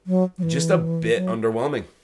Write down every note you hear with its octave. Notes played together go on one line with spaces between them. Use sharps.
F#3
F#3
E3
F#3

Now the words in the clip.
Just a bit underwhelming.